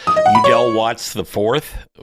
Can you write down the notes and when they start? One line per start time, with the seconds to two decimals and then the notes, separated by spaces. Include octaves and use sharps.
0.07 D#6
0.16 D#5
0.26 F#5
0.35 B5
0.44 C#5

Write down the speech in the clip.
Udell Watts the fourth